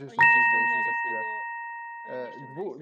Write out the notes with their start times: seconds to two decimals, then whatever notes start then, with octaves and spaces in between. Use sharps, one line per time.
0.19 A#5 A#6 E7